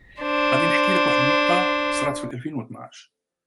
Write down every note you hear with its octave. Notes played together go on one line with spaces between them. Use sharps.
D4 C5